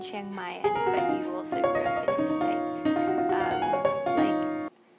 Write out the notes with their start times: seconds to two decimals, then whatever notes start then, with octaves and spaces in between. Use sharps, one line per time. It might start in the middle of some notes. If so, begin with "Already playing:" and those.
Already playing: F#4
0.64 G#4
0.75 A#4
0.86 F#4
0.97 F4
1.09 D#4
1.52 F4
1.64 C#5
1.75 D#5
1.86 F5
1.96 D#5
2.08 C#5
2.18 D#4
2.30 D#4
2.41 F4
2.85 D#4
2.96 F4
3.08 F#4
3.18 F4
3.29 F#4
3.40 F5
3.51 F#5
3.62 G#5
3.73 C#5
3.85 C#5
4.06 F4
4.17 D#4